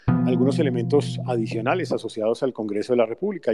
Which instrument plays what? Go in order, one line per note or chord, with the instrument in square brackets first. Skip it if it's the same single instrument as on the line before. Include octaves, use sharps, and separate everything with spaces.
[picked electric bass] B2 E3 F3 B3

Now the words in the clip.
algunos elementos adicionales asociados al Congreso de la República.